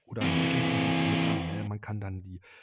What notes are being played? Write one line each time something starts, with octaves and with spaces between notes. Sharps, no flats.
E3 C4